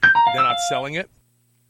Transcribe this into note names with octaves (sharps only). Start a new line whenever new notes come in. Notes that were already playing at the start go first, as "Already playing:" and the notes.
G6
A#5
F5
E6
F5